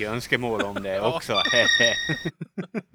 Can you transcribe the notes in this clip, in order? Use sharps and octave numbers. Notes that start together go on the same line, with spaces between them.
D6
A#6
A#6